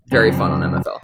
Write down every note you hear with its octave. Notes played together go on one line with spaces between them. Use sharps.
F#2 C#3 F3 C4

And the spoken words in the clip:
Very fun on MFL.